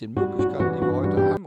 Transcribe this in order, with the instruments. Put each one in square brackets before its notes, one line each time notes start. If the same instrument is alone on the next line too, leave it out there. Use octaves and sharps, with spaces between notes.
[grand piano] G3 [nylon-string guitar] F#4
[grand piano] C#4 [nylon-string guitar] F#4
[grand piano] E3 [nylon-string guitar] F#4
[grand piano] G2 [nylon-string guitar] F#4
[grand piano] G3 [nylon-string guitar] F#4
[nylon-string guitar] G4